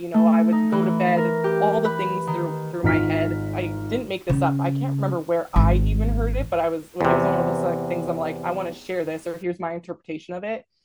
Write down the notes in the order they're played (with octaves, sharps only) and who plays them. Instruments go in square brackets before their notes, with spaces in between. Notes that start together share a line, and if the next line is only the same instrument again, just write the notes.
[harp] A3
D#4
E3
A#4
G4
B4
D#3
[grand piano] G#1 G#2 D#4 F4 F6 B6
[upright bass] C#3
G#1
[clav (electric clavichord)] E2 C3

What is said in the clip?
You know i would go to bed all the things through through my head. I didn't make this up. I can't remember where i even heard it but i was it was one of those things i'm like i want to share this or here's my interpretation of it